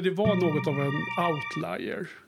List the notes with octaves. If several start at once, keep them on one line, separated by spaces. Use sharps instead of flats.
B2 F#3 G3 A#5 D6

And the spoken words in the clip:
det var något av en outlier